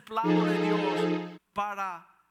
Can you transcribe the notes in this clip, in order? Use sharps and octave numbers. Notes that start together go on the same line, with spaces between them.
F3 D#4 G#4 A4